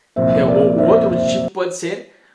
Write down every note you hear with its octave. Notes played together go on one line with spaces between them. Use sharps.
C2 A#2 F3 C5 E5
A#4 D5
C5 E5
C5 E5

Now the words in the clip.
é, o, o outro objetivo pode ser